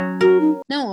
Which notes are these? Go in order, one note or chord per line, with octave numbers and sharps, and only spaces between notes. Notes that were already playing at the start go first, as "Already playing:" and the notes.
Already playing: F#3 C#4
F#4 A#4
D#4